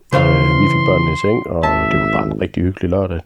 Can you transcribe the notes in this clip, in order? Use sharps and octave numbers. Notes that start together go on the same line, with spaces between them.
C#3 E3 C5 F5 C6
G#1 E5 A5